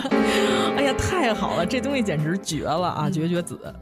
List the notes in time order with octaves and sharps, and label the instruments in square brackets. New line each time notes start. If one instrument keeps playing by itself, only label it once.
[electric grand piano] G#3 A3 C4 C#4 G4